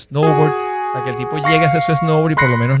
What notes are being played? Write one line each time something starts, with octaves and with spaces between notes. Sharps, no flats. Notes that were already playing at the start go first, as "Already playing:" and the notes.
F#4 G#4
F5 C#6 A#6 C7
B5 C6 F#6 A#6 C7 C#7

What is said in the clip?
snowboard para que el tipo llegue a hacer su snowboard y por lo menos